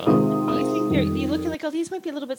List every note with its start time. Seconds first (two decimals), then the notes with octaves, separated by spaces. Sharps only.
0.06 C3 D#3 G#3 C4 F4 D#6
0.48 D#6
0.90 F2 D#3 G3